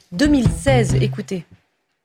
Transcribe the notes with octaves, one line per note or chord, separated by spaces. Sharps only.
D#3
E3
C3
C3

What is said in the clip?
2016. Écoutez.